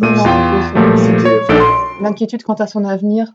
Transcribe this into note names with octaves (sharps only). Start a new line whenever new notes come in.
A#2 D#7
E2 F4 G5
A#2 F3 G3 A3
C#5
A#1 D4 D#4 A4 D7
C6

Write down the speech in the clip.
Non, non, c'était son... C'était, enfin, l'inquiétude quant à son avenir.